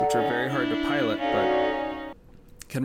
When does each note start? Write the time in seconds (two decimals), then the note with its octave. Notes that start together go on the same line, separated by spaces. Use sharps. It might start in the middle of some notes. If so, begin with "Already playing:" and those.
Already playing: A4 D5 F#5 A#5
0.14 C#4 D#4
0.50 D4 E4
1.20 C#4 D#4 F#4 A4 D5 F5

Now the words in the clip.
which are very hard to pilot, but can